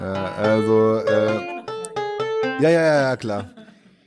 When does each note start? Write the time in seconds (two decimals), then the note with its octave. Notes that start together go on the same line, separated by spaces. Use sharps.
0.15 E3
0.44 A4
1.07 C#5
1.28 F4
1.68 A4
1.96 G#4
2.20 A4
2.43 C4